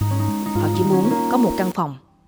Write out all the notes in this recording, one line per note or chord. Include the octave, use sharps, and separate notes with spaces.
G#2 D#4
C#4
D#4
G#3
D#4
G#2 F4
D#4
D#3
C#4
C#4
A#3